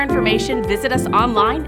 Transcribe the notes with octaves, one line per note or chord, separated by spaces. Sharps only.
C2 A#2 F3 A3 F4
G4
A4
A1 G2 F3 C4
A4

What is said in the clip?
information, visit us online